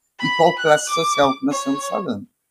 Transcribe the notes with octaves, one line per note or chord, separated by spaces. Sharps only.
B5
F#6
D6
C#5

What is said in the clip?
e qual classe social que nós estamos falando.